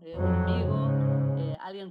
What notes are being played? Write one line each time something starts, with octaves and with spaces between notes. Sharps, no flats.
F2 F#3
G#2 C#3